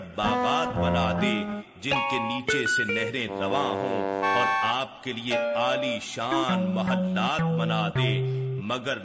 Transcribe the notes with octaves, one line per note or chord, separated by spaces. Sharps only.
B3
F2
G#3
C#5 G#5 A#5 C#6
A4 F#6
F#6
A#4
G2
G5 A5 C#6
A#3 D4 G#5
E4
F#3
F#3
E3
C3